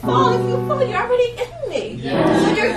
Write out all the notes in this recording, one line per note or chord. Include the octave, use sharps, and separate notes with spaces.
B2 G3 B3 F#4
E3 G3 D#4 F#4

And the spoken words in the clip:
fall. If you fall, you're already in me. Yes. So you're